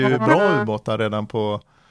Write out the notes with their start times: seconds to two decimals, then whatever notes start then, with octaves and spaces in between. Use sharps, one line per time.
0.01 G#3
0.10 D3
0.19 A3
0.28 D#4
0.37 G#3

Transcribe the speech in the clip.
ju bra ubåtar redan på